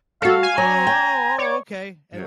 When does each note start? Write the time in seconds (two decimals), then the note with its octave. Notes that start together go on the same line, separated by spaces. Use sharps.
0.22 G3 F#4 A4 F5
0.43 G#5
0.58 F#3 A#5
0.87 G5
1.38 C#5 D5